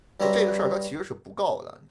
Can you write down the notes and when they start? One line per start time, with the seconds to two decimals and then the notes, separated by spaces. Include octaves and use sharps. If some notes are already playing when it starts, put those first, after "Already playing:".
0.20 G2 F#3 G3 C4 E5 A#5